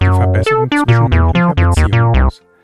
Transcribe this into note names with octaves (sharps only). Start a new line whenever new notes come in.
F#2
A4
D4
A#2
E2
F3
F2
D#2
A#2
C2